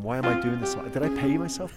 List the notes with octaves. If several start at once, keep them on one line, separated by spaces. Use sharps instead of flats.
C4 F4
G4
C#4 G#4
C#4
C4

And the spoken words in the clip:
Why am I doing this? Did I pay myself?